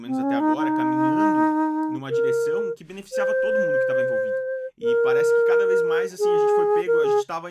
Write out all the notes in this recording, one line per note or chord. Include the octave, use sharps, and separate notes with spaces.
C4
C#4
D#4
D#4
A#4
C5
A#4
G#4
A#4
G#4